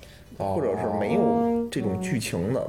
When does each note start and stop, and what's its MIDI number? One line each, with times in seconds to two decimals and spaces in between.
0.63 1.04 45
1.06 1.64 58
1.78 2.13 54